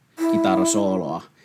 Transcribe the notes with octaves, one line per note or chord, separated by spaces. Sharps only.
E4